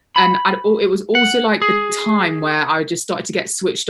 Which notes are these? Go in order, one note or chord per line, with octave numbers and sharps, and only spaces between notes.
B5
F#5
G#4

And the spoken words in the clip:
and I'd, it was also like the time where I just started to get switched